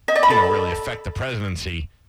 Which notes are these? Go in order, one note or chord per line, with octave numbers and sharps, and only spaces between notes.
D#5
D5
B5
A4